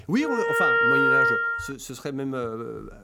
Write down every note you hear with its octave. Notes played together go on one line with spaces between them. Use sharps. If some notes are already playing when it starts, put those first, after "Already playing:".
A#4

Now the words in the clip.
Oui, enfin, le Moyen-Âge, ce, serait même euh,